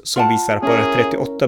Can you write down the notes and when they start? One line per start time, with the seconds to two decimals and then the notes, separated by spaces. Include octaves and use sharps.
0.16 F4 F#5 A5
0.62 C#4 E4 G#4 A#4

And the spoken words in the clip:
som visar att bara 38